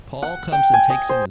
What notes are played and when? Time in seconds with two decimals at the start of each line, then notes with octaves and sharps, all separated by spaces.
0.22 F#5
0.52 G5
0.74 G#5
0.90 D#5
1.09 C5